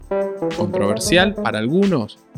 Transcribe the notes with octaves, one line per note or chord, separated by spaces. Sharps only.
G3
E3
F3
F#3
A3
G#3
A3
G#3